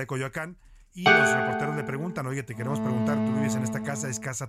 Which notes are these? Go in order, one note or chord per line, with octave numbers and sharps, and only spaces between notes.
A3 G4 G#4 F#5
A2 A3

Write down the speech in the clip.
de Coyoacán, y los reporteros le preguntan, oye, te queremos preguntar, tú vives en esta casa, es casa